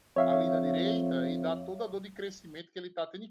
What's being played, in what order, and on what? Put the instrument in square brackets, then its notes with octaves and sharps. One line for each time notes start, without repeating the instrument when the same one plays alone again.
[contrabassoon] F2 [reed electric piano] C#5 E5 F5